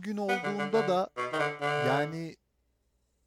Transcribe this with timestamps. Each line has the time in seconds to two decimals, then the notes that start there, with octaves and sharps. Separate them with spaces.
0.29 B3
0.43 D3
0.58 D3
0.73 D3
1.17 B2
1.33 D#3
1.39 D3
1.61 D3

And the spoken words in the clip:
gün olduğunda da yani